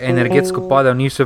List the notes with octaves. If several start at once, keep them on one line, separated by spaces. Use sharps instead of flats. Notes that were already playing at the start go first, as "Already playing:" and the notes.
F3
F3
F#3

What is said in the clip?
energetsko padel, ni se